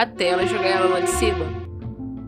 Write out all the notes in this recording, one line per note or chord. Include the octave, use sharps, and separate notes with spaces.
F4 F#4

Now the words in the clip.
a tela e jogar ela lá de cima.